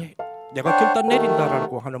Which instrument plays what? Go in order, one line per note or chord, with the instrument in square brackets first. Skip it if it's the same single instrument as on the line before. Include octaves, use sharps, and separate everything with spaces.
[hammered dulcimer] A4 F5
[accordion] D4 C5 C#5 [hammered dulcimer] F#5 G5
[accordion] D#3 A3 [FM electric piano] G4 A#4